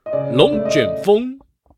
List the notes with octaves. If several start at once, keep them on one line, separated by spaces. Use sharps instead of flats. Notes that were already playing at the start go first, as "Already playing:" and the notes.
D#5
C#3 D5
D5
A3
D#5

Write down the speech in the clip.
《龙卷风》。